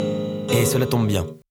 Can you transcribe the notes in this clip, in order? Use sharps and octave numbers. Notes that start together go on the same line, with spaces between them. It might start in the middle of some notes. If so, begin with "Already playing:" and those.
Already playing: A#1 G#2 D#3
D#2 C#3 B3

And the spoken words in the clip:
Et cela tombe bien.